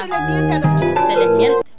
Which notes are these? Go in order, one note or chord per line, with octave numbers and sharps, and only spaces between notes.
D#2 F#5 G#5 D#6
G2 C3 D#3 G#5
F4 B4
D4 F#4 C#5 G#5 A5
A2 A#4 B4 C#5
C5 F#5